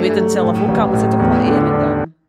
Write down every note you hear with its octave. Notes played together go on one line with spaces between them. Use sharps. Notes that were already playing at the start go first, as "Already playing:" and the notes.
Already playing: G2 F#3 A3
F#3
A2
A1
A2
E2
D3
D4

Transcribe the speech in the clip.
weet het zelf ook al, maar zet toch gewoon eerlijk dan.